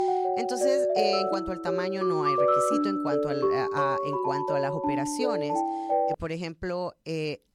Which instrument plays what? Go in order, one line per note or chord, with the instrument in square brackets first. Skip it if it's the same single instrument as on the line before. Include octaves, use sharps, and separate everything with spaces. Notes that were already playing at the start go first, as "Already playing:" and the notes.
Already playing: [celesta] F#4 G5
F#5
C#5 F#5
F#4 D5
D5
E5
A4 C#5 F#5
E6
E4
G4 C#5
F#4 D6
D6
B4 D5
E6
D4
A4 D5
G4 C#6
C#5 C#6
F#4 B5
A5
B5
C#5
D4 A5
A4 D5
A5
E4 G5
B4 D5 G5